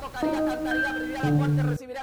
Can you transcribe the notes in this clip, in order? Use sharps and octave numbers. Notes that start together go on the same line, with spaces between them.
D#4
G6
D3